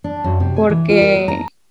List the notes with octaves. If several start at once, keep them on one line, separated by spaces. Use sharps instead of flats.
D4
F#2
C3
G#5
E3
F4
A#4
G#3
A#5